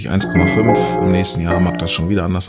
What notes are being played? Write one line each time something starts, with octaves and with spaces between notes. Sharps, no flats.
A#1 G#6
F#1 D#2 C#3 B6 C7
B1 F3 G#4 C5 G#5
A#1 D4 A#6
B4